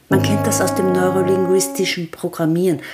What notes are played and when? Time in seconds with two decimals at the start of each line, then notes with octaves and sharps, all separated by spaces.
0.12 G#1 C#4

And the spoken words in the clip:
Man kennt das aus dem neurolinguistischen Programmieren.